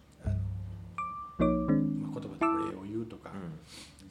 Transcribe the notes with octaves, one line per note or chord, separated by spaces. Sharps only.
C2 G2
D6
B1 F3 A#3 D#4 C#5 D6
D#3 G#3 C4 D4
E4 A5 D6 E6